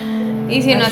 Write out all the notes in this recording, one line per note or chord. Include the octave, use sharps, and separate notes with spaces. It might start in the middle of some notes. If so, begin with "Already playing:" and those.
Already playing: D2 D3 A3 C4
C3 D#3